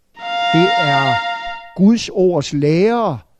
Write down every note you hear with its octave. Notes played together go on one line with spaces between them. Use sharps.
F5 A#5